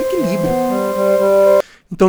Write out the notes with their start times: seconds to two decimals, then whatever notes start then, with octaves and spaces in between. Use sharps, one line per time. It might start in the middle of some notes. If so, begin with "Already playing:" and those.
Already playing: C5
0.18 E3
0.43 B3
0.69 G3
0.95 G3
1.19 G3
1.45 C5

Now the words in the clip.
equilíbrio. Então,